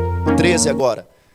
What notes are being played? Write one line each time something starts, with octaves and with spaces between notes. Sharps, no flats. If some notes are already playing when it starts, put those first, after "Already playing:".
Already playing: F2 A#4
D#3 A#3 C#4